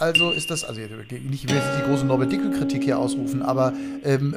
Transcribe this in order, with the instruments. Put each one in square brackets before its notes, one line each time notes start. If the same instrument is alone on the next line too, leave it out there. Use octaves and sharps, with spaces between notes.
[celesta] F7
[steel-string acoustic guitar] D#2 C#4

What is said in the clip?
also, ist das, also ich will jetzt die große Norbert Dickel-Kritik hier ausrufen, aber ähm,